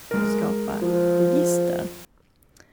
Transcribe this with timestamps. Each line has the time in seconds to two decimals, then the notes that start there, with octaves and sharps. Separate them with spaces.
0.11 G#3 A#4
0.82 F3